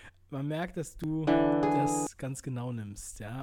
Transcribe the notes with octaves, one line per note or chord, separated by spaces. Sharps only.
D3 E3
G#4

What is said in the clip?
Man merkt, dass du das ganz genau nimmst, ja.